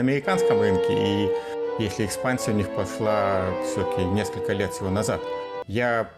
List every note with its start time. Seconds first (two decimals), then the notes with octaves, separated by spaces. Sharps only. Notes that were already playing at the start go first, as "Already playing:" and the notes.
0.23 C#4 F4 A4 A#4
0.93 D4 G4
1.29 A#4
1.64 C#4 F#4 A4 B4
1.99 C5
2.34 A3 C4 E4 C#5
2.69 C#5
3.04 B3 D#4 G4 C#5
3.40 C5
3.75 B3 D#4 G4 B4
4.11 A#4
4.45 B3 E4 G4 B4
4.81 A#4
5.16 D4 G4 B4